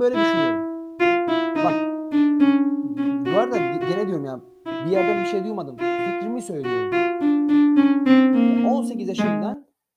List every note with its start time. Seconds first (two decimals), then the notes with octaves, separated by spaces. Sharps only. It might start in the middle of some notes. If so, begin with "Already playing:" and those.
0.15 E4
1.00 F4
1.28 E4
1.56 D#4
2.12 D4
2.40 C#4
2.97 C#4
3.25 F#4
3.54 F4
3.81 F#4
4.66 E4
4.95 F4
5.79 F4
6.64 F#4
6.92 F4
7.21 D4
7.49 D4
7.77 C#4
8.06 C4
8.34 A#3
9.18 G#3